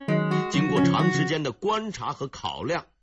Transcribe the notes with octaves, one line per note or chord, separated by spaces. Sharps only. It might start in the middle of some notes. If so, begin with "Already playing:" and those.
Already playing: C#4
D#3 F#3 G#3
F#4
D#3 F#3 F#4
D#3 F#3
C#4
C#3 F3
D#3 F#3 F#4
C#3 F3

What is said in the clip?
经过长时间的观察和考量，